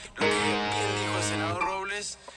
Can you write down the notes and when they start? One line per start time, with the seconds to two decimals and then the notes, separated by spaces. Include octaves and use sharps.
0.21 G#2 G#4 A#4
1.61 A5 D6 D7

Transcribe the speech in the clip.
lo que bien dijo el senador Robles,